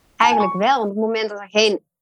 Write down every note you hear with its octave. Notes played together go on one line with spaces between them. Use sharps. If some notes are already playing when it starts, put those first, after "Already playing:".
A5
G#5
C#6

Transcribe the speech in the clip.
eigenlijk wel. Want op het moment dat er geen